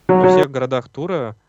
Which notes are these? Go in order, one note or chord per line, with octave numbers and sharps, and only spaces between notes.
F#3
F#3